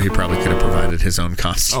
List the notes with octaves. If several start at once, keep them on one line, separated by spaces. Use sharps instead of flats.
A3
A#2 F#3
A#2
A3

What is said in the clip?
he probably could have provided his own costume.